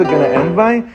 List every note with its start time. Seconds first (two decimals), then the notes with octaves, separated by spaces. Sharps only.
0.01 C4
0.05 G4
0.09 B4
0.13 D4
0.17 D#5